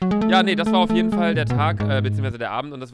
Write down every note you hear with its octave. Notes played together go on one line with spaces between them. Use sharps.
F#3
G#3
A3
G#3
A3
A3
G#3
B2
A2
B2
G#2
G#2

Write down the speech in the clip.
Ja, nee, das war auf jeden Fall der Tag, äh, beziehungsweise der Abend und das